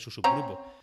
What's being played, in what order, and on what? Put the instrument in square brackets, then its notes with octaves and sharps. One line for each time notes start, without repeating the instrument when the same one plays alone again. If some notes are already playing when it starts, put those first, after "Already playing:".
[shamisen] C4 C#4 A#5